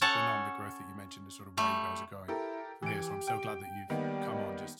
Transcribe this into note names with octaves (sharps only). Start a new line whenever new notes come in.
C#4 A4 C#5 F#5 A5
G3 A3
E4 G4 A4 A#4
E3 G4 D7
G5
D#3 G3 A#3 B3